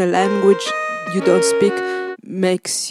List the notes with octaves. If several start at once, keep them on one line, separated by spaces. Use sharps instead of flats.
A#4 C5
D#5
C#4 A#4
F#4